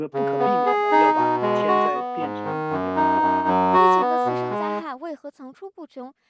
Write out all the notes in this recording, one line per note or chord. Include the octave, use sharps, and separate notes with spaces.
C#3
B3
G#4
D#4
B2
G#3
F#4
B3
G#2
D#3
F#2
D#4
F#2
F#3
F#4
B3
B2
G#3